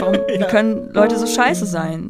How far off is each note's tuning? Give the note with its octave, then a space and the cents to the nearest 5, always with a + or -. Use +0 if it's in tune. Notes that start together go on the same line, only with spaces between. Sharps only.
A4 +0 C#5 +0
A#3 +15 D#4 +0 A4 +0
F3 +45 D#5 +0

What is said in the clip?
Warum, ja. wie können Leute so scheiße sein?